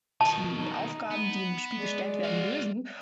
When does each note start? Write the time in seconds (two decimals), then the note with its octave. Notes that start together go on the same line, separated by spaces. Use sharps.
0.21 B2 D#3 A5
0.60 D#4
1.10 B3
1.77 G#3 D5
2.23 F#4 F5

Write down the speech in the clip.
die Aufgaben, die in dem Spiel gestellt werden, lösen.